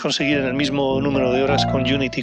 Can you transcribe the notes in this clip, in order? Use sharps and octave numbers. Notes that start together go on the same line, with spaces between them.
E5
A#1 A#2 D5
E5
D5
A#1 A2 E3
D5
E5
F5
A#1 A#2 G5
F5
E5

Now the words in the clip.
conseguir en el mismo número de horas con Unity.